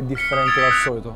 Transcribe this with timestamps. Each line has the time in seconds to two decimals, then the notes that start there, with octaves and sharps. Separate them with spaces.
0.15 F6 B6 C#7 G7
0.33 D#6
0.46 E6 G#6 A6 D7 F7 G7
0.59 D#6 B6
0.71 F#6 F7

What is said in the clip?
e differente dal solito.